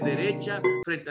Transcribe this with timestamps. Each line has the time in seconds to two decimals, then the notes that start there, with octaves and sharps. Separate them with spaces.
0.01 C3 D#3 F#3 A#3 D4
0.64 F#4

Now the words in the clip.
derecha, frente